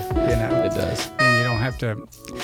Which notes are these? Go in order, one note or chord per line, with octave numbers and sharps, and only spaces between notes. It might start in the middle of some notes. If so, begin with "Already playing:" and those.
Already playing: F#4
E4
E4
D#5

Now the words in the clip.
stuff. You know, It does. then you don't have to.